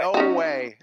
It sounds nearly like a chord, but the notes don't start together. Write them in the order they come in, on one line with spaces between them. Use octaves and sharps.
F#4 D#4 C#4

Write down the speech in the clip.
No way.